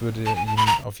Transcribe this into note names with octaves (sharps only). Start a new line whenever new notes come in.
A5
G#5
A5
B5
A#5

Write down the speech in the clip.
würde ihn auf